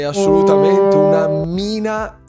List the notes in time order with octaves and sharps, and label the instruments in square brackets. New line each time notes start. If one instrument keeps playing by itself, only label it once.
[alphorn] G3